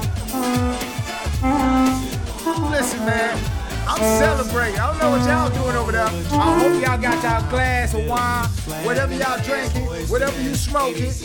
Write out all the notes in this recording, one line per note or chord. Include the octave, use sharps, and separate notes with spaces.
C4
B3
C4
D4
C4
E4
D4
B3
A3
A3
B3
D4
E4
F4
E4